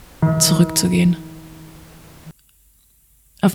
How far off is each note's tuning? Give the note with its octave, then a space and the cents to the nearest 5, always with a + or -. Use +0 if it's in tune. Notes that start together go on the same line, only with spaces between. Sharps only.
D#3 +45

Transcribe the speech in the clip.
zurückzugehen. Auf